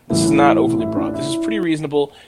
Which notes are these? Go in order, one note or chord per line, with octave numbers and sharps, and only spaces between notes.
A1 A2 E3 A3 E4
E4
D4
E4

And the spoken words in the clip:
This is not overly broad. This is pretty reasonable.